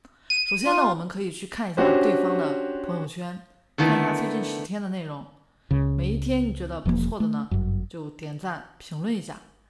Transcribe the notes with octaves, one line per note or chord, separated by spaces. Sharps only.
D#7
F4
C#4 D4 F#4 G4 C5
D3 D#3 A3 B3 E4
C#2 C#3
E1 F3 F#3 A#3
A3
G1 F#2